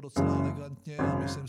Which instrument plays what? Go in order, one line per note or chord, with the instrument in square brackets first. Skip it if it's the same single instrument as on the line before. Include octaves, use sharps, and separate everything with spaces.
[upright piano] F#1 F#2 C#3 E3 G#3
G#1 F#2 C#3